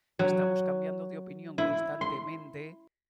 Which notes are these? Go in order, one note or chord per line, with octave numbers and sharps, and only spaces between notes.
F#3
E4
C6